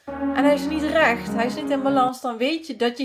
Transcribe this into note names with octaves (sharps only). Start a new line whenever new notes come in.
D#2 C#4
D#3 F#3
D#2
D#3 F#3
C#3 G#3
G#3 C#4
C#3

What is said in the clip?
en hij is niet recht, hij is niet in balans, dan weet je dat je